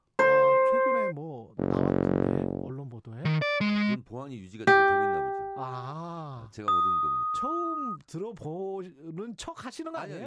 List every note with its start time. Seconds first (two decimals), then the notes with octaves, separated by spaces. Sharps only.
0.19 C5
1.58 F#1
3.25 D#3
3.42 D5
3.61 G#3
4.67 G4
6.68 D#6